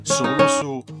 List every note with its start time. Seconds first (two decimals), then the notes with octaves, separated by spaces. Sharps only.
0.10 C#4
0.24 D#4
0.39 C#4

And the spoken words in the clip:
Solo su